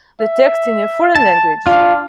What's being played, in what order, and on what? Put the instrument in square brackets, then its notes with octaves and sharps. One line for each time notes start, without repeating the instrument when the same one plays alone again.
[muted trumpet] E5
[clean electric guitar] A5
[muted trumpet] D4 [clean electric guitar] F4